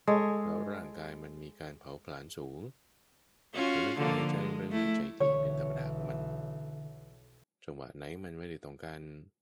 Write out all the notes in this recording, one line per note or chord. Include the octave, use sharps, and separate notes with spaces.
G#3 A4 C#5
C#4 F4 F#4
D3 F3 A#3
G#3
A3 E4
B1 D3 E3 C#5